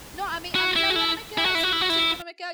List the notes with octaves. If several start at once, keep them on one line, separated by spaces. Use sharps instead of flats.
F#4
E4
F#4
E4
E4
F#4
E4
F#4
E4
F#4
E4